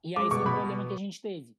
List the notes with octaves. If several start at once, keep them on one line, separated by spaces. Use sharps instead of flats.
G#3 D6
B2 C#6
B2 B5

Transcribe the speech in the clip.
E aí foi um problema que a gente teve.